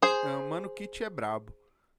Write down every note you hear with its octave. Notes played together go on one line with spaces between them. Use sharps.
G#4 C5